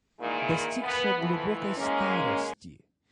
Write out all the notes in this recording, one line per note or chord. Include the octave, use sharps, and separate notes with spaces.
A#2 D#3 E3 G#3 A#3 E4
B3 B4
F2 E3
G#3 A#3 C#4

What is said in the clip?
достигшая глубокой старости,